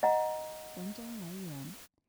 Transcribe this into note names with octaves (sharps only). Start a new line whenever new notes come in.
D#5 F#5 A#5